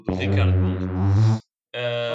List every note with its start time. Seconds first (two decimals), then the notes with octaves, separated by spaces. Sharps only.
0.09 F#2
0.24 G2
0.40 F#2
1.02 G2
1.17 A2